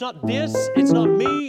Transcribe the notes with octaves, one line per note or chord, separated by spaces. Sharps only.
A2
C5
C#4
E3
G4
E6